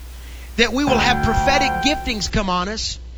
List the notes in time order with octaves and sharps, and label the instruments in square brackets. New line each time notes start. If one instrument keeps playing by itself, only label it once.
[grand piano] D2 [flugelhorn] G5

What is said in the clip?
that we will have prophetic giftings come on us,